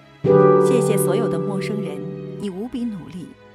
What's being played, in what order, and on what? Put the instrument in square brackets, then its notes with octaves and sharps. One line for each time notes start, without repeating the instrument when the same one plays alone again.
[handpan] D3 F#3 G4 G#4 B4